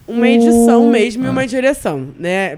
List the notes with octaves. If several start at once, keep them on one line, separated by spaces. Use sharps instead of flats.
A#3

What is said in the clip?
uma edição mesmo e Ah. uma direção, né?